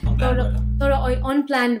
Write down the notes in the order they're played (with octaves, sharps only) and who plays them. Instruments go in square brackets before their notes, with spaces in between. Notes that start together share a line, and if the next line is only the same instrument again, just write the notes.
[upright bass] A#1 G#3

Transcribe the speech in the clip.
तर। तर अनप्लान